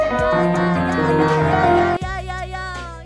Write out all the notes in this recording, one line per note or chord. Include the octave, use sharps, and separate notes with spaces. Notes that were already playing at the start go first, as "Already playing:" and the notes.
Already playing: D#5
B3
F3
F3
F2
D#3
D#3
F1
F#5
F4 F5